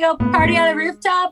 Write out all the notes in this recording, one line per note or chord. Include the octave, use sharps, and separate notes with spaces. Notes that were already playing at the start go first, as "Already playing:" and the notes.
A2 B3
G#2
A2 G#3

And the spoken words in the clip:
go party on a rooftop.